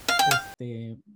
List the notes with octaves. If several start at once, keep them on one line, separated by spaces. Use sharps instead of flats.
F5
G5
F5